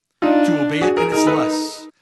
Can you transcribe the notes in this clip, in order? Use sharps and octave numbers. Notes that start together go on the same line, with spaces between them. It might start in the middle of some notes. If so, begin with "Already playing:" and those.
D4 D#4 F4
F#4 G#4
G#4 A#4
D#4 G#4 A#4
A4 B4